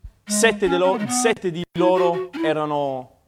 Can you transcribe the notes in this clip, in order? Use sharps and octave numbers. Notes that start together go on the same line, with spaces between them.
G#3
C#4
C#4
B3
G#3
B3
E4
F#4
F#4
C#4
E4